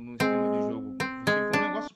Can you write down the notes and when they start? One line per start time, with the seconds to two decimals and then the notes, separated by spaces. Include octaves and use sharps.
0.20 G#3 C4
1.00 C4
1.27 G#3
1.53 D4